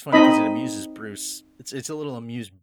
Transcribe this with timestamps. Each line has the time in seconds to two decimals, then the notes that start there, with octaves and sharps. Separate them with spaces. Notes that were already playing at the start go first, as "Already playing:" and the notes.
0.12 C4 D#4 D#5 B5